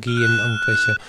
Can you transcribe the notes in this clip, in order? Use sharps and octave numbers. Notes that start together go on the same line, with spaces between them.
F6
F#6
E7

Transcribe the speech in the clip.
gehen, irgendwelche